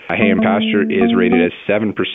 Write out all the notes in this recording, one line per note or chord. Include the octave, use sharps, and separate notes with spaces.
A3
A3
A#3
B3